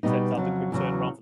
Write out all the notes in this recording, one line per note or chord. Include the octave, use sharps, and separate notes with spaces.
B2 G3 B3 D#4
F2 C#3 F#3
E2 C#3 F#3